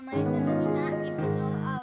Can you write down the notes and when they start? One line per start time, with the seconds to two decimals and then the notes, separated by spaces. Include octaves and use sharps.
0.12 G#2 D#3 C#4
0.26 B3
0.39 C#4
0.47 D#4
0.52 F4
0.66 G#4
0.92 D#5
1.18 G#2 D#3